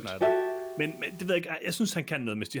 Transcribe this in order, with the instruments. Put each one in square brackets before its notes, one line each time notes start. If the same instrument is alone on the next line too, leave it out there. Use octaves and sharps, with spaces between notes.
[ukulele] F#4 G4 A4 E5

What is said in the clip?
Snyder. Men, men det ved jeg ikke, jeg synes, han kan noget med stil.